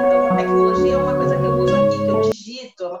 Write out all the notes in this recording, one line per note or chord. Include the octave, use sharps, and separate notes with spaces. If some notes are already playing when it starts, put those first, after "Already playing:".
Already playing: B3 C#5
F#3
D2
C#3
G#2 C#5
A3